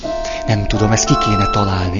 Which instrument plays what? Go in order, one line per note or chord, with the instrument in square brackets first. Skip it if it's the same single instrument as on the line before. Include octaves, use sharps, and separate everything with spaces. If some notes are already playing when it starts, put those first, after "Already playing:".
[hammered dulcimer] D#4 F4 E5
G3 A3 F#4
[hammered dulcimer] F4 [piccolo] E6